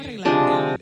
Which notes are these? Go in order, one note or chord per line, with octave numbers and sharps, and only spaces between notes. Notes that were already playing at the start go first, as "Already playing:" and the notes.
C3 F3 G#3 D4